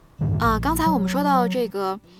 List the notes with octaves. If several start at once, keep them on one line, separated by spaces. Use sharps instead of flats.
F#2 A2 D3 D#3
A#1
F#3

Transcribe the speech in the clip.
啊，刚才我们说到这个